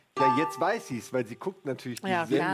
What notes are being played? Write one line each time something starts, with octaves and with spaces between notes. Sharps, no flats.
G4 A5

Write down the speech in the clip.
Ja, jetzt weiß sie es, weil sie guckt natürlich die Ja, klar.